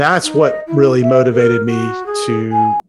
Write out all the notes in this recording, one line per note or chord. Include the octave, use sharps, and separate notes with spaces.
D#4
D#5
E4
E5
A#4
F#4
G#4
G#5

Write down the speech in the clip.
that's what really motivated me to